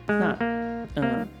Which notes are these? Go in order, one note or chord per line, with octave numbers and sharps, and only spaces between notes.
G#3
A#3
A#3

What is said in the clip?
那嗯。